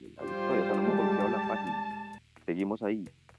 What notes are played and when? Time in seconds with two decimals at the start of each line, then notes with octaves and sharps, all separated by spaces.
0.20 G3 F4 G4 C5
0.88 G#3 A5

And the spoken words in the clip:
la historia, o sea, no hemos volteado la página, seguimos ahí.